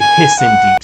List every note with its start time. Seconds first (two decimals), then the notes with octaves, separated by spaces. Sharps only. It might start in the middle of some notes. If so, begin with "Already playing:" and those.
Already playing: G#5
0.39 F#5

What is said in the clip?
hiss in deep